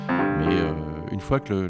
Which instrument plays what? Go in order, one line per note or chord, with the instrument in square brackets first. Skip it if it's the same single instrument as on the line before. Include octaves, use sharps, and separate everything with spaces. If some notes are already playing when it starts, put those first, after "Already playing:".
Already playing: [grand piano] D3 G3
[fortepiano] F2
G2
G2